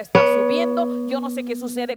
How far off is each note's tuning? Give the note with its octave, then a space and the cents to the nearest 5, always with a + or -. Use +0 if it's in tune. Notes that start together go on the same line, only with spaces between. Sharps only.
B3 -20 C#5 +20